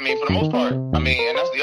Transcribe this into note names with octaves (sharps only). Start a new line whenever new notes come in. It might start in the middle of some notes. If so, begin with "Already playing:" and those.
A4
F#2
D#3
B3
C3
D#2
A#4
C5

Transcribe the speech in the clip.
mean, for the most part, I mean, and that's the